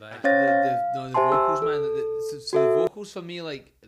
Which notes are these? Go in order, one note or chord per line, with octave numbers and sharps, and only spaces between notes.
C#4 C5 C#5 F5 A6 A#6
F5
G4 C5 E5 G#5 A5 C6
E6
A4
F#4 A4 E5